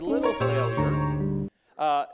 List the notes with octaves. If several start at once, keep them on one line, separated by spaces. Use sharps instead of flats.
C#4 D#4
A#4 C#5
A#2 G4 C5 C#5 E6
D2 G#2 A#5 C#6
G3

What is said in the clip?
little failure, uh,